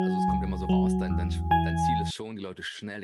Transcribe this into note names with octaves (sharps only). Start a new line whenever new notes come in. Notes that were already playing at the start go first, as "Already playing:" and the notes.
Already playing: F#3 G#5
C#2
F#3
E2
E3 G#5